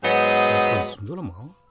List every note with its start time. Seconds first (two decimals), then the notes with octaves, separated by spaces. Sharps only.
0.03 G#2 F#3 B3 C5 D#5